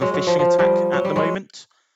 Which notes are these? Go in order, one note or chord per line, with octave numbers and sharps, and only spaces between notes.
F#3 G#3
F#3
F3
F3
F3 G3
F#3
G3
F#3 G#3